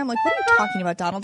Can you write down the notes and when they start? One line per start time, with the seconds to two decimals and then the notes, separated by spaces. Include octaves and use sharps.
0.16 A5
0.26 E5
0.36 G5
0.47 A#4
0.57 F#5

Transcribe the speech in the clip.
I'm like, what are you talking about, Donald?